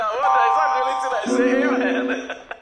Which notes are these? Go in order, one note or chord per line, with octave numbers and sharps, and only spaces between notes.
G5 G#5 A#5 C6 D6
A#3 C4 C#4 F#4 B4